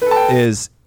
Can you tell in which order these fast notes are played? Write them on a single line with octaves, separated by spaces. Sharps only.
B4 A4 A5 G5